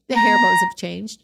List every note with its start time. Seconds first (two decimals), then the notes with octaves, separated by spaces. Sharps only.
0.16 A#5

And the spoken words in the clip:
The hair bows have changed.